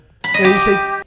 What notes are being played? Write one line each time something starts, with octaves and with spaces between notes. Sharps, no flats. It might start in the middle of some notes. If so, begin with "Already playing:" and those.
B5
D#5
G4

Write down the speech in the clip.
que dice,